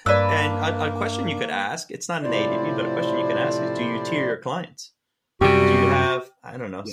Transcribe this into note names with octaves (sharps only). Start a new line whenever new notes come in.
G2 A#3 D4 B4 D5 E6
A2 C3 F3 E4 C5 D5
F#2 C3 G3 F#4 G4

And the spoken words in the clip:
And a, a question you could ask, it's not an ADV, but a question you can ask is, do you tier your clients? Do you have I don't know Yeah.